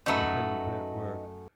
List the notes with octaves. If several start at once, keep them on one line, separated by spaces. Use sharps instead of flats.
F#2 A3 D#4 F#4 B4